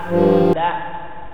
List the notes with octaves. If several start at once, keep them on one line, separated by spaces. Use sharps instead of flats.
G2 F3